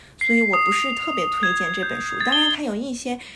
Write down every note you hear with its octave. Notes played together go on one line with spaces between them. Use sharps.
C7
D#6
F7
G#6
G6
A6
G7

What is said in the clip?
所以我不是特别推荐这本书。当然，他有一些